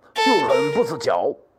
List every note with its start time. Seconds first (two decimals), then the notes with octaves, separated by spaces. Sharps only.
0.16 A4
0.50 A#4